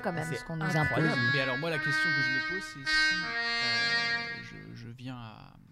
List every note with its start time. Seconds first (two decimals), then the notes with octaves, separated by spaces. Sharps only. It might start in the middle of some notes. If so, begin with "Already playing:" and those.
Already playing: B3
0.62 B3
0.99 C#4
1.74 D#4
2.86 D#4
3.24 A#3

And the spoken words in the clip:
quand même ce qu'on nous incroyable. impose. Mais alors moi la question que je me pose c'est si euh, je, je viens à,